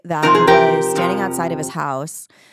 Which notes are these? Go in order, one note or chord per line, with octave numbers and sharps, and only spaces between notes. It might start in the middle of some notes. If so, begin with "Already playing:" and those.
C3 F3 C4 D#4 A#4
G#4
G4 A#4
F2 C3 F3